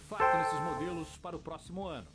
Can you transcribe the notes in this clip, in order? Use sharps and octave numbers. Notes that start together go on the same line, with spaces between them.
A4 C5 G5